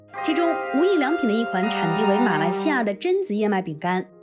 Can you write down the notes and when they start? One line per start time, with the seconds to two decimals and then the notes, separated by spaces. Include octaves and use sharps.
0.14 G4 C5 D#5 F5
1.63 G3 D#5 F#5 A#5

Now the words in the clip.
其中，无印良品的一款产地为马来西亚的榛子燕麦饼干，